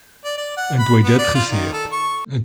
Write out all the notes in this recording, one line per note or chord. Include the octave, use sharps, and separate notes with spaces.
D5
D5
F#5
B5
B3
D5
F4
D#3
A4
C#6